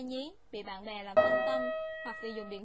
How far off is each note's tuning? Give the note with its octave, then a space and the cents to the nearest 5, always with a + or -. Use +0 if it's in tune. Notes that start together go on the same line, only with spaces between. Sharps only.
D#5 +35